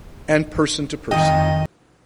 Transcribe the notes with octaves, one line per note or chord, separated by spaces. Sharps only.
F2 D#3 D#5 G5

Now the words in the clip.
and person to person.